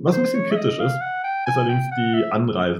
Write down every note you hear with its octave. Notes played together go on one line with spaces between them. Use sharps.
C5
C#5
E5
D#5
F5
F#5
G5
G#5
G5
F#5
E5